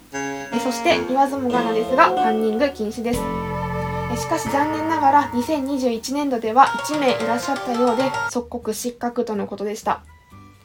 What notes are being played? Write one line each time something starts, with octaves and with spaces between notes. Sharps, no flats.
C#3
A#3
F2
A2 F3
C5
F#4
D4 F#5
F1 A4 D5 B5
G#2 A#5
A#4
C#5
D#3
A#2
F3
F4
G4
A4
A#4
C#3
A#4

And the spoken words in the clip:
そして言わずもがなですがカンニング禁止です。しかし残念ながら2021年度では1名いらっしゃったようで即刻失格とのことでした。